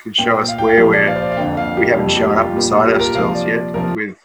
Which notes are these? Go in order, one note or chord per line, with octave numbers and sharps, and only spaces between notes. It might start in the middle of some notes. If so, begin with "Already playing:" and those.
A#2 A#3 G5
F5
G5
F5
A#2 F3 A#3 G4
D5
F5
C5
D5
F5
F2 D3 A#3 G5
F5
G4
F2 C3 G3 A#3
G4
F4
A#2 G3 A#3 G4
F4
G4
A#4
C3 F3 A#3 F5
D5
C3 F3 A#3 A#4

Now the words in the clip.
can show us where we're we haven't shown up inside ourselves yet with